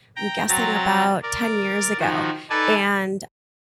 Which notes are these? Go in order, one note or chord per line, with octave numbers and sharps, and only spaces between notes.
G5 A#5
F#3 C4 A#5 A6
A#4 D5
D#3 F3 F#4
D#4 A4 B4 D5 G#5 A5